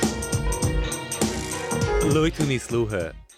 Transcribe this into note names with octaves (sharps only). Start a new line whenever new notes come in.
F#1 A#4
F#1
F#2 B4
D#3
F#1
F#1
F#2
D#3
F2 B4
F2 A#4
F3 G#4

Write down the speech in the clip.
Luig tú níos luthe